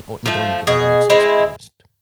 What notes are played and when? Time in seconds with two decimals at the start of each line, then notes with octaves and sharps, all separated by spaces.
0.26 F3 A3
0.67 B2 G#4
1.10 G#3 C4 E4